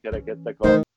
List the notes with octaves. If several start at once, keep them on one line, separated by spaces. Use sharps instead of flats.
E3 C#4
D#3 E3 A3 C5